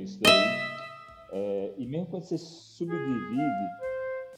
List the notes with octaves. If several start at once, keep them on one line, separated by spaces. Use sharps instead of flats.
D#5 E5
G#4
F5
C5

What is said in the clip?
isso daí. É, e mesmo quando você subdivide,